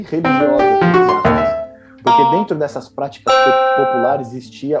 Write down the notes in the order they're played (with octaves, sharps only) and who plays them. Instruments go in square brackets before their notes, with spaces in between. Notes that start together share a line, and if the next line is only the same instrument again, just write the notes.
[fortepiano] C4
D4
G4
F3
F#4
C6
D#2
E5
[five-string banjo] A#3
[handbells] C5 G5 E6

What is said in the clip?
religiosas, entre aspas. Porque dentro dessas práticas populares existia